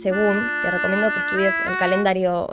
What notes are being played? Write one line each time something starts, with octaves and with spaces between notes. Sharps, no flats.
D4
E4
F#4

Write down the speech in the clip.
según, te recomiendo que estudies el calendario